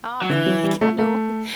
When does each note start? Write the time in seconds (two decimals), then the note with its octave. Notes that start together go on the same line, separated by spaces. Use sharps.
0.22 F#3
0.29 D3 E3
0.46 F#3
0.64 G3
0.81 A3
0.98 A3